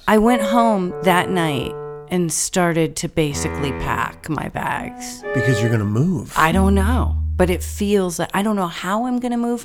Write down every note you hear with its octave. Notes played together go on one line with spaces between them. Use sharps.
C#5
D3
E2
B3
G#4 D5
D#2 A#3